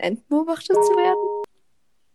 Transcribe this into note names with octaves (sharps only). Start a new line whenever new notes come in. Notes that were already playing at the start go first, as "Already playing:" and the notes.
G#4 D#5 A#5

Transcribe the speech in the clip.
Enten beobachtet zu werden?